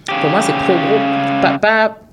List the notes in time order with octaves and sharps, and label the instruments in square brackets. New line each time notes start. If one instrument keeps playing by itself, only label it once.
[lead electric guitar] C#3 G4